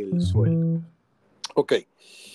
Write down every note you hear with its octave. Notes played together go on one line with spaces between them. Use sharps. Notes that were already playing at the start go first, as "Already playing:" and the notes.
F3
F#2
A2
E3